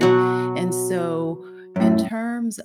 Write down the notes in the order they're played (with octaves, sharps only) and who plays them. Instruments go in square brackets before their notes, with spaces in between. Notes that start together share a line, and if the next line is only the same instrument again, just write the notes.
[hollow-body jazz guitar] B2 [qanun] F#3 F#4
[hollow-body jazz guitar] F#2 A2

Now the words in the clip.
it. And so in terms